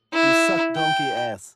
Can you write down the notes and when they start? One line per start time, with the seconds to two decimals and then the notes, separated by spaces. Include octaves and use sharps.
0.13 E4
0.76 G5